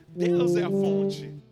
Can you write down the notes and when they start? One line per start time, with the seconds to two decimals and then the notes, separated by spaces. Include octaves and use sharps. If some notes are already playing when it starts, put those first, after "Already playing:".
0.17 F3
0.66 G3